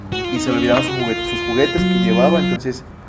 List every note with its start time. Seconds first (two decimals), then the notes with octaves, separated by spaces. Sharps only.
0.12 F#4
0.24 F4
0.36 D#4
0.47 C#4
0.74 D#4
0.88 F#4
1.00 F4
1.78 F#3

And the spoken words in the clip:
y se le olvidaron sus juguetes, sus juguetes que llevaba. Entonces,